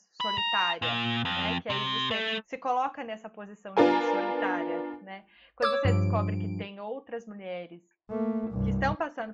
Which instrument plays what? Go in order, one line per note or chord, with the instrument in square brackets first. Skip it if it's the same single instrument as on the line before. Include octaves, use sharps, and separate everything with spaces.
[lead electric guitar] B5
A#5
A#2
F2
C3
A3
[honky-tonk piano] B3 D4 F4 A#4 G#5
[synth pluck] C#5 D6 E6
[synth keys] G2 F3 D7
[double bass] A3 A#3
C2 G2